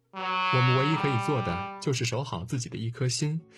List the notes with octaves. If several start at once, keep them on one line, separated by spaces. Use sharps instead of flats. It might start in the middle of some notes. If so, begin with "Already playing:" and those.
F#3
G3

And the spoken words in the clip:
我们唯一可以做的就是守好自己的一颗心，